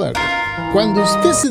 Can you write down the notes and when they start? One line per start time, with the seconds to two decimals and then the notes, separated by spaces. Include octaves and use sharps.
0.15 F4 A#4 F5
0.57 E3
0.97 G3 D#5
1.24 A#2